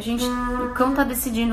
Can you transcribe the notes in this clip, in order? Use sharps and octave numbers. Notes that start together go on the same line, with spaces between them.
B3
C4
C#4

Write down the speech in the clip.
gente, o cão está decidindo